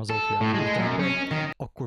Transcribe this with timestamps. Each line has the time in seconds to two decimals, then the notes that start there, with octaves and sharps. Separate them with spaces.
0.10 A4
0.41 A2
0.54 G#3
0.79 F#2
1.00 C#4
1.31 D#3